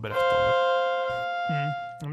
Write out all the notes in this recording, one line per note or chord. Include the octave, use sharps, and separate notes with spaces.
C5 F5
F5